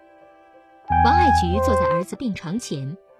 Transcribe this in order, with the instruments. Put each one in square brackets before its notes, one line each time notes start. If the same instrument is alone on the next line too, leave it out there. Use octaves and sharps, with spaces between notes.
[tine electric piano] E2 G5 [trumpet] G#5
[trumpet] C5